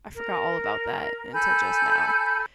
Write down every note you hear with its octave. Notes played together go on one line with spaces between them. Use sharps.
A#4
A4 G#5 B5 G6